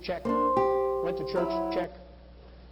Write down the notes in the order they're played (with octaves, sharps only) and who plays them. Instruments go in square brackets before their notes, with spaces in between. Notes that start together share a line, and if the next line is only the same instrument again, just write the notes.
[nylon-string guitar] A#3 D4 [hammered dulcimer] C5
[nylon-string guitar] G4
[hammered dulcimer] F#3 E4 B5